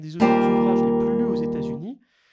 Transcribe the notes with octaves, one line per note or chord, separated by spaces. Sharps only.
D#2 G3 A#3 F4 G4 C5